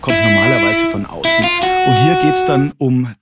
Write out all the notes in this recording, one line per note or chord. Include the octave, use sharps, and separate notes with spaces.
E4
E4
F4
F#4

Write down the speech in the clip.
kommt normalerweise von außen. Und hier geht's dann um